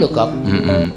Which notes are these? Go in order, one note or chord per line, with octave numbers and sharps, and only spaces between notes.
D#3
C3
G#3
D5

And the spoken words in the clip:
lho, Gok. Heeh.